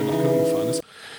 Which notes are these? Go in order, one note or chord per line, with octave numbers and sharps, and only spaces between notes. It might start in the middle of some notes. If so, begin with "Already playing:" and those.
Already playing: C#3 G#3 C#4 D#4
E3